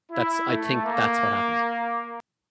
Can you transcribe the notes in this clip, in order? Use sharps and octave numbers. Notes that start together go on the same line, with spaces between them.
E4
A3
A#3